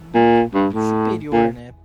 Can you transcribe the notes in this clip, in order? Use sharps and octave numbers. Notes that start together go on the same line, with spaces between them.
A#2
G2
A2
A#2